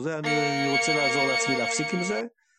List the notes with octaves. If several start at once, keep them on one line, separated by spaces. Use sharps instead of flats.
A#3 C#7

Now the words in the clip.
זה אני, אני רוצה לעזור לעצמי להפסיק עם זה,